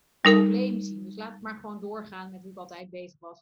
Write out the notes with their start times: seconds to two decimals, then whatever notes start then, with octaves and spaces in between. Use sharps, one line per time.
0.25 G3 D#4 A#4 A#6